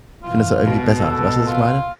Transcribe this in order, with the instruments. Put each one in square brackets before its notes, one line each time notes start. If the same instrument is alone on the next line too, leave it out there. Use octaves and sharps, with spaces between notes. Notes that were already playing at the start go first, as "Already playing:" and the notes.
[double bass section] F#2 B2 E3 [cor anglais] F4
[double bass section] C2 G#3 [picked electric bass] B2
[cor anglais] A4
F4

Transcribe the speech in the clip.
Ich finde das auch irgendwie besser. Weißt du, was ich meine?